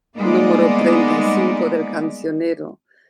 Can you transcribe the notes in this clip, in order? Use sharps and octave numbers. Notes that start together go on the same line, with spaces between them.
G3 G#3 A#3 B3 D#4 D5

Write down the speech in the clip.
número 35 del cancionero,